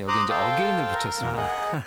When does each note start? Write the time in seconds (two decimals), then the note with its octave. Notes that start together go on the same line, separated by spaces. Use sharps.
0.08 C5 A#5 D6 D#6 F#6
0.30 A4 C5 F5 G5 A5
0.94 A#4
1.37 G#4 D#5 F#5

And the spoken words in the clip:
여기 이제 Again을 붙였습니다. 아.